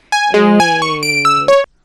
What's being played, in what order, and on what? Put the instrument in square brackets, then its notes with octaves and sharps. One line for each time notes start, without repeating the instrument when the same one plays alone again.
[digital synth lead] G#5
G#3
G#5
C#6
D7
E6
C#5